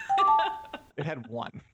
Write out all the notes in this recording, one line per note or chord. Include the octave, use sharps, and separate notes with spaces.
G5
D6
A5